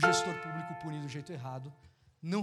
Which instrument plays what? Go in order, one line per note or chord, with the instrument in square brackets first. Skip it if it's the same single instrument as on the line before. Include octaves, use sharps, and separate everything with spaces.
[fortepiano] F4 A4 F6